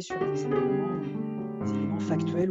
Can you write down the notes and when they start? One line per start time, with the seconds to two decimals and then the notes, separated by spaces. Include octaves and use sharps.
0.10 F#4
0.21 D3 G4
0.44 B3
0.51 G#4
0.56 G4
0.67 G3
0.90 D3
1.14 A3
1.38 F#3
1.61 G#2
1.84 G3
2.08 E3